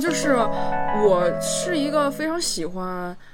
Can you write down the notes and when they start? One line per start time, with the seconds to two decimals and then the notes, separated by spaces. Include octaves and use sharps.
0.07 E3 G#3 C#4 B4 D#5
0.23 C#5 E5
0.40 G#5 B5
0.57 F#5 A5
0.72 F#5 A5
0.88 G#5 B5
1.05 E3 G#3 B3 C#5 E5
1.21 C#5 E5
1.37 E5
1.47 D#5
1.54 C#5
1.62 B4 D#5
2.04 D#3 G#3 C#4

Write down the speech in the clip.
就是我是一个非常喜欢。